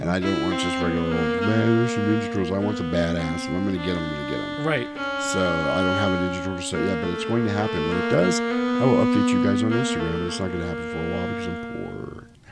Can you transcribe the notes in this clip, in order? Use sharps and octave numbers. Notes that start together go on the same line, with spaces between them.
E4
C4
B3
A#3
A#3
B3
C4
D4
C#4
A#3
A3
A#3
A3
A#3
A#3
B3
A#3
A3
A#3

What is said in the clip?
and I don't want just regular old man. There's some Ninja Turtles. I want the badass. If I'm gonna get them, I'm gonna get them. Right. So I don't have a Ninja Turtle set yet, but it's going to happen. When it does, I will update you guys on Instagram. But it's not going to happen for a while because I'm poor.